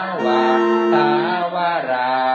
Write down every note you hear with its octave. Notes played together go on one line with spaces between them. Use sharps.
A3 F4 A#4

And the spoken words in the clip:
วาสาวารา